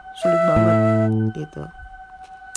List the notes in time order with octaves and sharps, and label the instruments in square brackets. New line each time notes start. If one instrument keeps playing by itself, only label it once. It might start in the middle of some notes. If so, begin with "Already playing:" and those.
[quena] E5
[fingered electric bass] A2